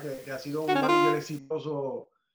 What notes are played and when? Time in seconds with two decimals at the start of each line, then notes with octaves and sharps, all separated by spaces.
0.68 F#4
0.75 C#4
0.82 C4
0.89 F4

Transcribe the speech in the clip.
Que, que ha sido un manager exitoso